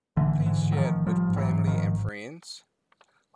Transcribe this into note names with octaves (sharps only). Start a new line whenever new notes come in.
A1 D3 E3
G#2
D3 E3
G#2
F#3
D#3 F3
A1
A1 F3 G3
G#2
E3 F#3
G#2
D#3 F3
A1